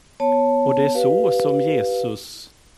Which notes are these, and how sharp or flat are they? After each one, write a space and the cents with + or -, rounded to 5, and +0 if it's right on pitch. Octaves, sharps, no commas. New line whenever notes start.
B3 +0 C#5 +0 A5 +0
G4 -30 B4 +0 F5 +0